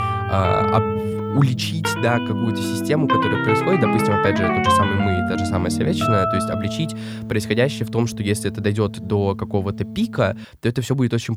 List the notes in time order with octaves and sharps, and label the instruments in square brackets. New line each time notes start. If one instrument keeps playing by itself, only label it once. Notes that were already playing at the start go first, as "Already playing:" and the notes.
Already playing: [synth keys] F#2 A2 [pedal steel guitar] G4
[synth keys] A2
A2
[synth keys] A2 [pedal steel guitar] A4
[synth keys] G#3
A2
G#3
G#2
G#2
E3
G#2
G#2
[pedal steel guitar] A#4
[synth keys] E4 [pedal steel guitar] B4
[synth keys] B3
G3
E4
E4
E4
C4
[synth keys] E3 [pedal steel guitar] C5
[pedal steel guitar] B4
[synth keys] C3 [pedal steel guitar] A#4
[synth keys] C3 [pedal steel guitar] A4
[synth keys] C3 [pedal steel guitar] G#4
[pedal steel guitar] G4
[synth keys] G#3 [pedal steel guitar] G#4
[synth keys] D3 [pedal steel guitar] A4
[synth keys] D3 [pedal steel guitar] A4
[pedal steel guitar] D#4
[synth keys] A3 [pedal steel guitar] E4
[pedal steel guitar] G4
[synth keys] F#3 [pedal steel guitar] F#4
[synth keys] F#2 [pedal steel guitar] C5
[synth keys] F#2 [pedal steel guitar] B4
[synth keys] G3 [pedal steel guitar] F5
[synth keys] A#3
D#4
D#3
A#3
D#3
[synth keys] A2 [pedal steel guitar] E5
[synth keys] A2
A3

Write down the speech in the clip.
а, об- уличить, да, какую-то систему, которая происходит, допустим, опять же, тот же самый мы, та же самая советчина, то есть обличить происходящее в том, что если это дойдет до какого-то пика, то это все будет очень